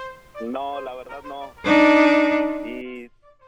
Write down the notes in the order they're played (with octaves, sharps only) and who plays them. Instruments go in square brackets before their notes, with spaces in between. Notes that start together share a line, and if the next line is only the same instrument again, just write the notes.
[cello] D4 D#4